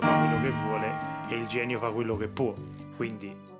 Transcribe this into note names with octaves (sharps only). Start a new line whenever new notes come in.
D#3 A#3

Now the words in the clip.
fa quello che vuole e il genio fa quello che può. Quindi